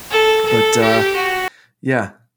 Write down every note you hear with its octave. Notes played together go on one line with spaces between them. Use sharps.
A4
A4
G4
F#4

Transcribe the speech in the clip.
But uh, yeah,